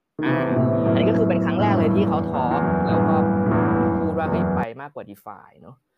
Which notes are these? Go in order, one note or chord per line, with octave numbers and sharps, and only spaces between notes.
D#3
C3 E3
B2
A2 C3
F#2 A2
F#2
A2
G2
F#2
E2
E2
E2
F#2
A2
E2 G2
A2
E2 G2
F#2
E2
F#2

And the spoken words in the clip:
อ่าอันนี้ก็คือเป็นครั้งแรกเลยที่เขาทอล์กแล้วก็ พูดว่าเฮ้ยไปมากกว่า d e f าเนาะ